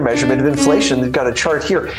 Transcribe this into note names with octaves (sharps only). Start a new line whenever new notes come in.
D4
C#4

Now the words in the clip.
measurement of inflation. They've got a chart here.